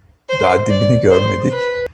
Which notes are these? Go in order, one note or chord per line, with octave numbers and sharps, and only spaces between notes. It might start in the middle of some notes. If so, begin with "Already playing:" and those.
C5
D5
C5
B4